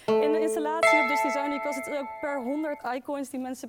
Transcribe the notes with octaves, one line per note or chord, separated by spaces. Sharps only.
A3
E5 A5 C7 C#7